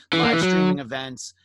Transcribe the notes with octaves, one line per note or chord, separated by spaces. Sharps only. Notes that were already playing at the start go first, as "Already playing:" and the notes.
E3
A#3
E3
F#3